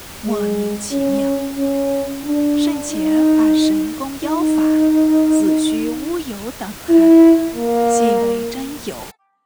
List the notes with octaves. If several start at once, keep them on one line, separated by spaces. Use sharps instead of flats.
G#3
C#4
C#4
D4
D#4
D#4
E4
A#3